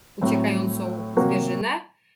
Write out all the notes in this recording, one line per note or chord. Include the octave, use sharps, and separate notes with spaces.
A2 F#3 C4
C3 F#3 A#3 F#4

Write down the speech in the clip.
uciekającą zwierzynę,